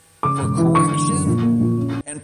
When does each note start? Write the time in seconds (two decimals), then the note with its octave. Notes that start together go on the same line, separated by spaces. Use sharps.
0.23 C#3 D6
0.41 E1
0.58 E3
0.74 D3 C#6
0.92 D3
1.09 F#2
1.26 A#1
1.42 A#3
1.60 A#1
1.78 C#4